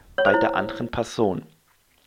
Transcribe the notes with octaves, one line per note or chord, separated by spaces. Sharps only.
C#5
C5
E4